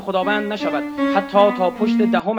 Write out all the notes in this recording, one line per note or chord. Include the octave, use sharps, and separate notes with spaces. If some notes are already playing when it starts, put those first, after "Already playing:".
C#4
D4
C#4
B3
A#3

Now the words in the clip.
خداوند نشود. حتی تا پشت دهم